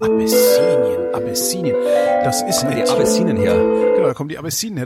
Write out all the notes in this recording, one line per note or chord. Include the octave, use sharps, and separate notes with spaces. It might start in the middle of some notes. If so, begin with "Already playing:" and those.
Already playing: A3 A4
E4
C4 B4
D5
A4
B4
C4
F4
B3
G4
B3 B4
C5
D4 D5
F5
B3 G5
A4
B3 E5
C5
D4
B4
A3 A4
A4
A3 B4
A4
E4 C5
A4
D4 B4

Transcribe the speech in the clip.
Abessinien, Abessinien. Das da ist kommen die Abessinien her. Genau, da kommen die Abessinien her.